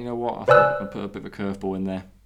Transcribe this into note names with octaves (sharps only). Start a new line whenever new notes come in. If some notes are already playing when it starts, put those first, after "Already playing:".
B4 C5 D5 G#5 E6 F#6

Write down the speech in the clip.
You know what? I thought I'm gonna put a bit of a curveball in there,